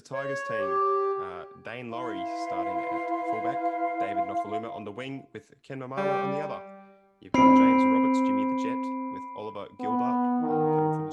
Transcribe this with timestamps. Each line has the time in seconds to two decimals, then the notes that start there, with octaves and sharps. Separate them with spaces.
0.13 C#5
0.60 G4
1.90 E4 B4 F5 C6
5.97 G3
7.34 C4 B5 C7 D7
9.80 B3
10.40 D#3